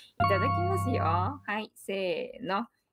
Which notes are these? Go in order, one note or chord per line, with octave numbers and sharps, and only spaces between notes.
G2 E3 F5 C#6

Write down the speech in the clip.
いただきますよ。はい、せーの。